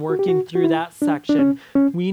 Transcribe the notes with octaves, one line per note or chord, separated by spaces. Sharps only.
F#4
G4
F#4
F#4
E4
D4
D4
C#4
C#4